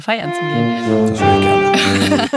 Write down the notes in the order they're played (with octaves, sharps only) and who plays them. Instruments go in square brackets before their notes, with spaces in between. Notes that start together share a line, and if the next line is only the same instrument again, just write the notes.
[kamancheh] F4
[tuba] A#2
A2
[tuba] G2 [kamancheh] G4
[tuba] G2